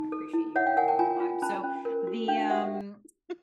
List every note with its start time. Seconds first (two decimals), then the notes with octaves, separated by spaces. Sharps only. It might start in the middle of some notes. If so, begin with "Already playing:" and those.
Already playing: D#4
0.12 A4
0.33 E4
0.56 C#5 E5 F#5
0.66 F5 G5
0.77 A#4 F#5 G#5
0.88 G5 A5
0.99 F4 G#5 A#5
1.20 F4
1.42 C#4 A5 B5
1.64 C#4
1.85 A#4
2.07 F#4
2.28 D4 F5 G5
2.50 G4 E5 F#5